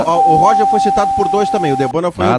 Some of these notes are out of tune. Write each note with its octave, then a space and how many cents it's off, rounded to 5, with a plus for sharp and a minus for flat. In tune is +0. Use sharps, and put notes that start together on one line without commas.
C#4 +0 G5 +0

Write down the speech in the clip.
Não, o o Roger foi citado por dois também. O Debona foi Ah, um tá.